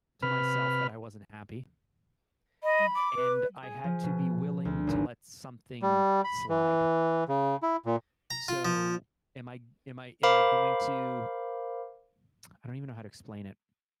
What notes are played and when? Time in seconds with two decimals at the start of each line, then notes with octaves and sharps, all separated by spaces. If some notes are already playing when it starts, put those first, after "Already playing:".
0.22 C3 B4 B5 F6
2.63 D#5 B5
2.95 D6
3.16 B4
3.63 G#4
3.84 F3
4.03 B2
4.65 D2
4.87 G#1
5.82 G3
6.24 B5
6.49 E3
7.28 C#3
7.63 E4
7.85 A#2
8.30 A#5
8.48 F4
8.65 F3
10.23 A#4 C5 F5 B5 D6